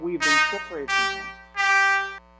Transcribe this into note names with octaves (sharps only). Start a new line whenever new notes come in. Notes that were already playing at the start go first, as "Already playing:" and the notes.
D#4
G4
G4